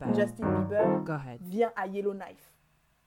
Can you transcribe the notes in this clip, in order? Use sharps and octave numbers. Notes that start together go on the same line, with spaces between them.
A#2 F3 G#3
G2 D#3 F#3
D#3 G3 C4 F4 A4